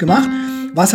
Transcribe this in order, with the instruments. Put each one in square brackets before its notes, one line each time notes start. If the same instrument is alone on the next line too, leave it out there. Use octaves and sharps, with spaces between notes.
[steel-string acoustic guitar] C4